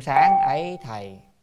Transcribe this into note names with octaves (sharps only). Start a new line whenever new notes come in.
G5